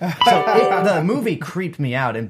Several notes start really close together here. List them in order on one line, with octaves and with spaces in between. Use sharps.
B5 A4 F#5 G4 D5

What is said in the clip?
So it, the movie creeped me out, and.